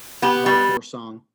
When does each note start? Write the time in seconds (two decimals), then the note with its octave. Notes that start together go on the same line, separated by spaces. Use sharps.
0.22 B3 G4
0.46 G3